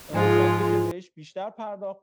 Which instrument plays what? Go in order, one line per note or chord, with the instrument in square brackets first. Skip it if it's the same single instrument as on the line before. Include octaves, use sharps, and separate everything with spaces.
[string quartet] G#2 G#3 F4 [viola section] F3 G#4